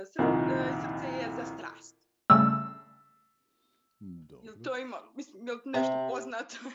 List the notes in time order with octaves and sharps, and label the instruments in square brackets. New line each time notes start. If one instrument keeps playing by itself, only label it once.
[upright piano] C2 F2 A#2 D#3
[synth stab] C#3 G3 A3 [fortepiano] E6
[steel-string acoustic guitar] C3